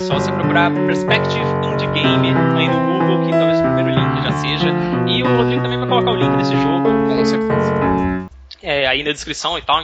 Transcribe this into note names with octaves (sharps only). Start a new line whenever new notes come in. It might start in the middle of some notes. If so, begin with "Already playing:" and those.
Already playing: F#3
G1
D3
F#3
F#1
F#1
F#1
C3
E3
C4
E3
E4
C3
D2
D2
F3
B2
B2
B2
F#3
C#3
C#3
A3
A3
F#1
F#2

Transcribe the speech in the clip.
Só você procurar Perspective Indie Game aí no Google, que talvez o primeiro link já seja. E o Rodrigo também vai colocar o link desse jogo Com certeza. é, aí na descrição e tal.